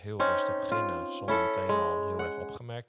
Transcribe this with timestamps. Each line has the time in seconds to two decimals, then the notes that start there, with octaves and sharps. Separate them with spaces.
0.20 C4 C#4 D#4
0.72 F4
1.28 C#4 E4 A4
1.69 G#3
2.19 F#5